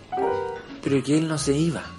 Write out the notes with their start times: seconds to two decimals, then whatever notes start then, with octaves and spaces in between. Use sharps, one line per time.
0.12 F#5
0.17 G4
0.22 A#4
0.27 B4